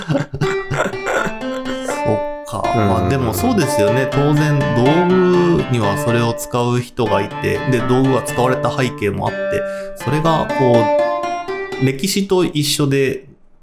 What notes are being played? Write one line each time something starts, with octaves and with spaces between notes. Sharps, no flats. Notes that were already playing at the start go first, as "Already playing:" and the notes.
G4
G4
A3
C4
C4
D4
F4
F4
D4
D3
C3
D3
D3
F3
C3
D3
C3
D3
D3
F3
D3
D3
C3
D3
D3
G3
F3
A3
D4
D4
F4
F4
G4
G4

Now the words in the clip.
そっか。うんまあでもそうですよね。当然道具にはそれを使う人がいて、で、道具が使われた背景もあって、それがこう、歴史と一緒で、